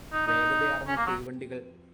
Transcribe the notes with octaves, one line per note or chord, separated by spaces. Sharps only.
D#4
D#4
C#4
A#3
F#3